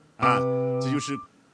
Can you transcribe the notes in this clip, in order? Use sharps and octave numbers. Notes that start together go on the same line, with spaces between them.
C3 B4 D6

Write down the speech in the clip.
啊，这就是